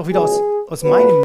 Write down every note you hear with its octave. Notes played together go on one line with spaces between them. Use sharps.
C#2 B2 F#3 G#4
B1 A#2 F#3 B3 B4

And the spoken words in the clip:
auch wieder aus, aus meinem